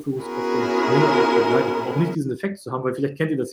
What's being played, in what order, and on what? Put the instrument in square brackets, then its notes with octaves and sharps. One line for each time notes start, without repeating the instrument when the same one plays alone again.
[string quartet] B3 C#4 E4 F#4 G#4 A#4